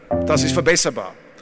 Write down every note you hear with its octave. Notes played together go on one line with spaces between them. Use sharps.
F2 D5
C3